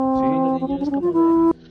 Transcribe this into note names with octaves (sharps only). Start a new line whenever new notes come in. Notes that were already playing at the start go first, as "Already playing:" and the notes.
Already playing: C4
C4
C#4
C#4
D4
C#4
F4
E4